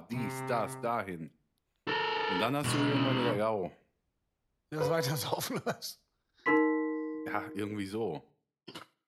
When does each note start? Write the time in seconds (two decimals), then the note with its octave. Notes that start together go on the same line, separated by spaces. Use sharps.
0.12 C3
1.88 A4 A#4
2.64 B2 G#3
4.80 B4
6.46 D#4 A#4 C6 B6